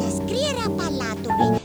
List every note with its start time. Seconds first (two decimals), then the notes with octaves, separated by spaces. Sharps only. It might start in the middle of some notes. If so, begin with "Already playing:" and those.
Already playing: F#2 D#3 G3 A5
0.65 F#2 D#3 G3
1.30 A5
1.40 A#2 F#3 A3 G#5